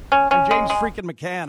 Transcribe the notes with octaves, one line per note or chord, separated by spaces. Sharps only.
C#4
C#4
G#3
G#3